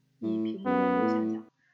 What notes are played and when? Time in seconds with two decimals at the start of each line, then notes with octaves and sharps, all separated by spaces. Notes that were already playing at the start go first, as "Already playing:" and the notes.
0.23 A2
0.66 F#2 B3
1.02 A2